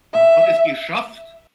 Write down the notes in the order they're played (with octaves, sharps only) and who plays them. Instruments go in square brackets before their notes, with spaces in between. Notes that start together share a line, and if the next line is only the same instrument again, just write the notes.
[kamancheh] E5